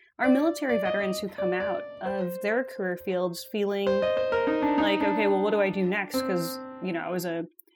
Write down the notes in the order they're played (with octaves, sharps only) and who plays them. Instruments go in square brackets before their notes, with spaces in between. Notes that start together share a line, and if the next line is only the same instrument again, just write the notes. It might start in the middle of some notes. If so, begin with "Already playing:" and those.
[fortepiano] D5
D5
D#5
D#5
D5
D5
C5
C5
D#5
C5
A#4
D#4
D4
D#4
D4
C4